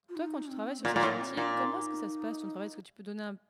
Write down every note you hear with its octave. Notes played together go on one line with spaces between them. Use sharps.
F4
D#4
C4
A3
A#2 A#3
A#2 A3
A2 A#3
C4
A#2 D4
D#4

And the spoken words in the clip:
Toi, quand tu travailles sur ces chantiers, comment est-ce que ça se passe ton travail? Est-ce que tu peux donner un...